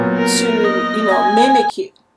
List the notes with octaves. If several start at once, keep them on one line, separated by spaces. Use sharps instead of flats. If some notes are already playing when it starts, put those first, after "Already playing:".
Already playing: A#2 F#3 B3
A#4
D#5
G#5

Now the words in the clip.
to, you know, mimic you,